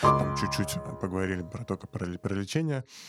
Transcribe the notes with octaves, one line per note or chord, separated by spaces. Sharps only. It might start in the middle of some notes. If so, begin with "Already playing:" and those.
C#2 C6 D6